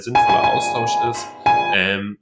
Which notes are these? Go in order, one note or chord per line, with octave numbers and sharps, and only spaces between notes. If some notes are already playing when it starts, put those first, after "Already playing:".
G#5
G#5
G#5
G#5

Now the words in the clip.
sinnvoller Austausch ist. Ähm,